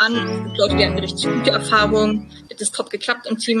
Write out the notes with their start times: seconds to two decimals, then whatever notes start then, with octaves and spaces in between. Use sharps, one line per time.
0.13 A2 F#3 A3
0.68 E2 C#3 F#3
1.22 C#3 E3 G#3
1.77 D2 D3 F#3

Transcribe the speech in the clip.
an. Es gibt Leute, die hatten richtig gute Erfahrungen, hat es top geklappt im Team.